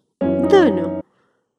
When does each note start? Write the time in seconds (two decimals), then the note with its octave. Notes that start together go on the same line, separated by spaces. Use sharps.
0.21 F#2 E3 C#4
0.43 D#4
0.65 D#4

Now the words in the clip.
Dă-ne-o!